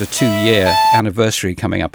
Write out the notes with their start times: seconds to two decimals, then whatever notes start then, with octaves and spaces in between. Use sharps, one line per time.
0.18 E5 B5
0.66 A5